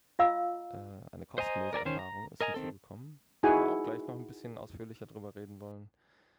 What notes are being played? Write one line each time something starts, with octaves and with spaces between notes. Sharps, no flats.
F4 D#5 F5 A#5 E6
C5 D#5 G#5 A#5
A#4 D5 G#5 A#5
D#3 C#4 C5
A#5
A#4 D#5 G#5 A#5
D#3 C4 A4
D#4 E4 F#4 G#4 F#5 G#5